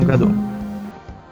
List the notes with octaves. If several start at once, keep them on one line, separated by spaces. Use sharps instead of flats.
F3
B2
G#3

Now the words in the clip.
году.